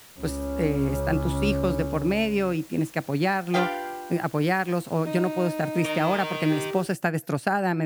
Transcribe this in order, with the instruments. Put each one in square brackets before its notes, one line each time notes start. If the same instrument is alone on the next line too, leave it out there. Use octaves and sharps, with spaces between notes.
[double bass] C#2 C#3
[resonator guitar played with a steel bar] D4 F4 G4 B4 F5 G5
[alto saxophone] D#4
[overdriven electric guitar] A#4 D#5
[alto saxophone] G4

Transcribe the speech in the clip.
pues, eh, están tus hijos de por medio y tienes que apoyarlo eh, apoyarlos, o yo no puedo estar triste ahora porque mi esposa está destrozada, me